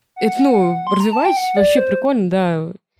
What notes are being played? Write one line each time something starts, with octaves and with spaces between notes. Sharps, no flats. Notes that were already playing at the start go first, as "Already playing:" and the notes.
F#5
C6
A#5
A5
G5
F#5
D5
C5